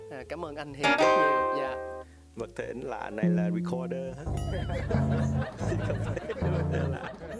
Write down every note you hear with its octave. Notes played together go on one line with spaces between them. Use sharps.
A#3 C#4 D4
D#4 G4 C5
F3
G1 C#2
C2 F2 C#3 A3
A1 G2
F2 D3